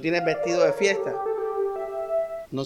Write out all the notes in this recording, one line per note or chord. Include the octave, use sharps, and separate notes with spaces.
F5
D5
A#4
C#5
A#4
A4
G4
G4
A4
G4
E5